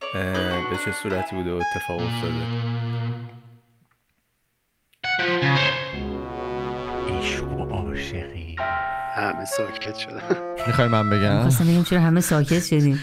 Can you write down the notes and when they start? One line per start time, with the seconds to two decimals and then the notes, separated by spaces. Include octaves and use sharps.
0.01 C#5 D5
0.34 D#4 B4
0.51 D4 F#4
0.74 D4
1.10 E4 G#5
1.60 G#5
1.98 A#2
5.05 F#5
5.19 F3
5.42 C#3
5.55 C5 C#5
5.93 C#2 B2 F#4
8.57 E5 G5 A5 C6 F6 A#6
9.52 C#5
9.66 A2
10.20 F3
10.59 E5